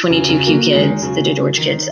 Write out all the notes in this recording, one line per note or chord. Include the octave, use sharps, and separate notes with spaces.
C#3 F#3
C#3 F#3
F#3 A#3
D#3 G#3
C#3 F#3
D#3